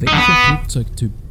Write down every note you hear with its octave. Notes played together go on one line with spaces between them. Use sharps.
D#4
D3
B3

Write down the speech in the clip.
welcher Flugzeugtyp